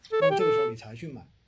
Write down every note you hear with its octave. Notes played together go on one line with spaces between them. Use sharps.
A4
C#5
G4
A4